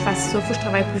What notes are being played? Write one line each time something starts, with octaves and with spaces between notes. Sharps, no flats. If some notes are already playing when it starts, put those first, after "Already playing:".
Already playing: D#2 C#3 F#3 F#5 A5
A2 E3 G#3 B3 E5 G#5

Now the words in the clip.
fasse ça, il faut que je travaille plus